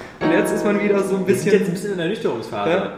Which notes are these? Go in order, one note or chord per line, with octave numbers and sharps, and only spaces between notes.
E3 F#3 B3 D#4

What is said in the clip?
Und jetzt ist man wieder so ein Wir sind jetzt ein bisschen... bisschen in der Nüchterungsphase.